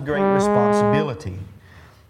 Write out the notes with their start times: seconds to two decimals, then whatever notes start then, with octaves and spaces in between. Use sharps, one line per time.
0.16 G3
0.43 G#3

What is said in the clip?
great responsibility.